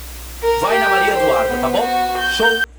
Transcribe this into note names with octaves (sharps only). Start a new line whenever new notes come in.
A#4
G4
C5
B3
F#4
G6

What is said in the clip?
Vai na Maria Eduarda, tá bom? Show